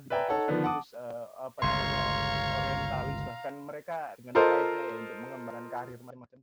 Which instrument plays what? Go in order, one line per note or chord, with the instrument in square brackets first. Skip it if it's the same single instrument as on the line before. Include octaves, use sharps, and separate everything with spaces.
[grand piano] B4 D5 E5 G5 G#5 A#5
D#4 A4 C#5 F#5
D3 D#3 F3 B3 D4
F#5 A5 D6 D#6
[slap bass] G1 C#2 B2 [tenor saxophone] C#5 [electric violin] F5 A#5 [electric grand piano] C6
[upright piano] F4 A4 A#4 C5 D#5